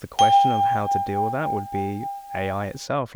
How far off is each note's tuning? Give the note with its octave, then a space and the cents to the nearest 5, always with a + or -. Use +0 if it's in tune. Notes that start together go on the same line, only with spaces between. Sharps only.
G5 +30